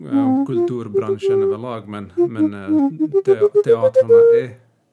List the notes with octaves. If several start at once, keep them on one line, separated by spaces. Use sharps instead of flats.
C#4
C4
C#4
F4
G4
G4
G4
F4
D#4
D#4
C#4
D#4
G4
G4
G#4
G#4
A#4
C5
C5
A#4